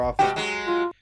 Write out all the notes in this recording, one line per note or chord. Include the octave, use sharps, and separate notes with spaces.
B2 F#4 G4 G5
F#3 G#3
F4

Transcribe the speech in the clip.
offense.